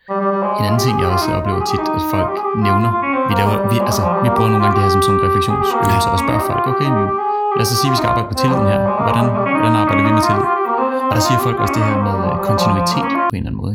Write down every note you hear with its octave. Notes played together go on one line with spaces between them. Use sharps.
G3
G3
G3
G#3
F4
G4
G#4
G4
F4
D#4
F4
G4
G#4
G4
D#4
D#4
F4
G4
G#4
G4
F4
F4
F4
C#4
C4
A#3
G3
G3
G#3
G3
F3
G3
A#3
G4
G4
F4
G4
G4
G#4
G4
A#3
C#4
D#4
G4
F4
G4
D#4
G4
G4
G#4
G4
G4
F4
D#4
F4
C4
F3
G3
G#3
A#3
G#3
G3
G#3
G3
C#4
D#4
C#4
D#4
F4
G4
F4
G4
A#3
C4
C4
C4
D#4
F4
G4
G4
F4
C#4
D#4
C#4
C4
A#3
G3
F3
G3
G3
F3
F3
A#3
C#4
F4